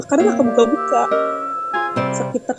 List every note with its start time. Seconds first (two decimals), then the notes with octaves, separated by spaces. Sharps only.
0.19 A#3 C4 E4 C#5 F5
0.45 G4 D5
0.76 E6
1.11 C#4 A#4 D#5
1.73 F4 G#4 G#5
1.96 C3 G3 C5 D5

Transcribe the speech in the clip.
karena gak kebuka-buka. Sekitar